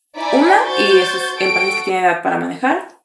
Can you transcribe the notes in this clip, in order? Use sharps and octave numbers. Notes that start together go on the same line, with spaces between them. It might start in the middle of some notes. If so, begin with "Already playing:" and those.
D#4 E4 D5 E5 G#5 B5
F#4 C5 G6 A6
F#4 A4 G5 D7